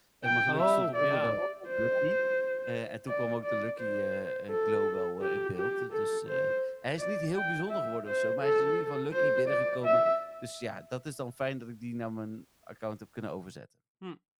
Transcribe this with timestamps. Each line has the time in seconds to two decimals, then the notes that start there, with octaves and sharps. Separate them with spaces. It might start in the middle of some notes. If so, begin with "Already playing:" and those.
0.25 G5
0.60 E5
0.95 D5
1.67 C5
3.08 D5
3.44 D5
3.79 C5
4.50 A4
5.22 G4
5.57 G4
5.93 A4
6.28 C5
6.99 D5
7.36 G5
7.71 E5
8.07 C5
8.43 A4
9.13 C5
9.48 D5
9.84 E5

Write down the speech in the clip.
En maar gelukkig stond Oh, er onder ja. wel Lucky. Eh, en toen kwam ook de Lucky eh, eh, Glow wel eh, in beeld. Dus eh, hij is niet heel bijzonder geworden of zo, maar hij is in ieder geval Lucky binnengekomen. Dus ja, dat is dan fijn dat ik die naar mijn account heb kunnen overzetten.